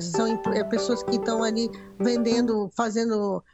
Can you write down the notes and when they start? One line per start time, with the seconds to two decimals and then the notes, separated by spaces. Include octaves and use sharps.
0.14 G4 A5
0.30 A5
0.45 G3 A5
0.61 E5
0.76 G4 D5
0.92 B4
1.08 G3 G4
1.23 A4
1.32 D5
1.39 G4 B4
1.69 G3
2.00 G4 D5
2.16 D5
2.32 B3 B4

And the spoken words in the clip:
são é, pessoas que estão ali vendendo, fazendo.